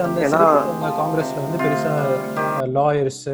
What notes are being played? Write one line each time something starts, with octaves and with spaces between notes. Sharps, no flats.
C3 G4
G#3
F3
C3
C3 F4
G3
D#3 G4